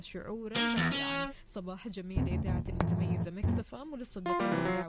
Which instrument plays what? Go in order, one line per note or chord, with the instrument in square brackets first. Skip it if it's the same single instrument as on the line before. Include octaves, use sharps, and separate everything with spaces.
[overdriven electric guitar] A#3
E2
C#4
[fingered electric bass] B1 E2 B2 C4
E2 C#3 A3
G#1 D#2 A#2
E1
F#2 A2 E3 F3
F2 A2 F#3 A#3
[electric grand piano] F4 C6
G3 A#3 F4 G4
C3 E3
F#3 F4 C7